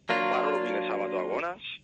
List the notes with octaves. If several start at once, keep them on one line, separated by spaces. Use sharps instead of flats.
F#3 A#3 D4 F4